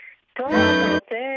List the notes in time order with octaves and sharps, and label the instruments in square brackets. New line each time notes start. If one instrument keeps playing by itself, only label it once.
[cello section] F#2 A3 D#4 [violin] B4 G6